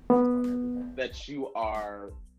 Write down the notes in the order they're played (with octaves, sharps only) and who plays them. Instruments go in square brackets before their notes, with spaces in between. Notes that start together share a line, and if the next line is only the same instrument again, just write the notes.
[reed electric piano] B3